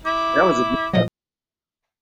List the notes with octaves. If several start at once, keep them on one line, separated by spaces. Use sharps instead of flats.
E4 D6
A#2 F3 F#3 D#5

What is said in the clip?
that was a good one.